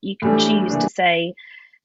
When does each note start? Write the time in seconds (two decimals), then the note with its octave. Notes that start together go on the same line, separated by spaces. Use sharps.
0.22 A2 E3 G3 D4 A4
0.69 E3 A#3 D4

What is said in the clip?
You can choose to say,